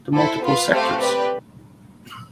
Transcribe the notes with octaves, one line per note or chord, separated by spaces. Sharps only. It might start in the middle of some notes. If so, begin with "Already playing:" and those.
E4 A4 C5
B3 F4 B4 F5
A3 C4 G4 C5 F5
C4 G4 B4 D5